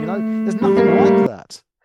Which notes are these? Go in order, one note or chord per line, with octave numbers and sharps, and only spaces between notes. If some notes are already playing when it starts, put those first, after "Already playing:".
Already playing: A3
G3
A#3
A3
G3